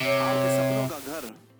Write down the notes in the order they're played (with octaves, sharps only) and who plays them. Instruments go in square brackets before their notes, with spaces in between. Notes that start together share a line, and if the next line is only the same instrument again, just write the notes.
[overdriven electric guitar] C3 [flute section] C#5